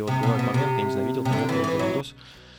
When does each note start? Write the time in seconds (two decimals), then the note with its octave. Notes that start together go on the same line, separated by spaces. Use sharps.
0.07 C3
0.23 B2
0.39 B2
0.54 C3
1.25 C3
1.33 D3
1.49 E3
1.64 E3
1.79 F#3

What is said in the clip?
вот бывают моменты, я не знаю, видел ты, нет, я видел видос,